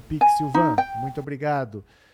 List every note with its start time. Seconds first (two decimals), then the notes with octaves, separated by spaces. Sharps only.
0.21 G#5
0.54 D#4
0.78 G5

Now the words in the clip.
Pix, Silvan. Muito obrigado.